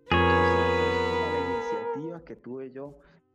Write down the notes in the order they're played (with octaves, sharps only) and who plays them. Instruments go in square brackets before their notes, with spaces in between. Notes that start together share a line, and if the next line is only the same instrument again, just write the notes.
[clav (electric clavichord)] F2 [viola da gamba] B3 B4 [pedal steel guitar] G#4 C#5 [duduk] A#4